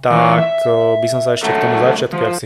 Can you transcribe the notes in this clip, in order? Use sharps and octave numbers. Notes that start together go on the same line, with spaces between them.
E3 C#5
E5
F#3 A3 A4
F3